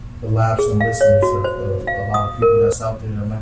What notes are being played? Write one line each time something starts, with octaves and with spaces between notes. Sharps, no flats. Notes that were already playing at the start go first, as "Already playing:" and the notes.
G#4
F5
C#5
F#4
C5
F5
D#6
A#4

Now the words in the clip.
the lives and listeners of, of a lot of people that's out there that might